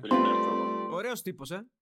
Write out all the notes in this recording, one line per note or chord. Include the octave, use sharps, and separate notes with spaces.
G3 A3 C4 F4 B4 D5 C6